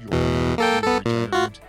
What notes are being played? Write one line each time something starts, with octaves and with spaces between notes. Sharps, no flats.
E2 B2
A#3 A4 G5
B3 A4
A#2
F4 F#4